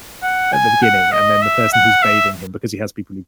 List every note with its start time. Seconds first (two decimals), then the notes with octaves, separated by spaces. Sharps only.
0.23 F#5
0.52 G#5
0.82 F#5
1.12 D#5
1.42 E5
1.73 F#5
2.02 E5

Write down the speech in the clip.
at the beginning, and then the person who's bathing him, because he has people who